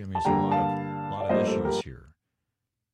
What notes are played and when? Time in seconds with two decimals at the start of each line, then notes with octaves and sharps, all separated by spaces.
0.15 A5
0.25 G2 D3 G3 A#3 G5 A#5
0.51 F5 A5
1.21 D5
1.29 A1 G2 F3 A#3 C5 D#5
1.47 A4 C5
1.65 G4 A#4